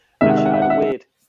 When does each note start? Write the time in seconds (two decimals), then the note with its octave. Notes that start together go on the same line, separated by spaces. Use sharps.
0.21 C3 D#3 G#3 D#4 E5
0.29 F#5
0.37 E5
0.46 F#5
0.53 E5
0.62 F#5
0.70 E5